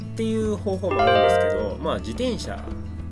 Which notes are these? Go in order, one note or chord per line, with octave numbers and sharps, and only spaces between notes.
G4
F5
C5
D#5
A#4